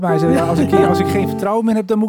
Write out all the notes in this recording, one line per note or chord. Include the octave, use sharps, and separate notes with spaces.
E3 G4
F#2
C#3
F#2
E3 G4
F#2
C#3
A3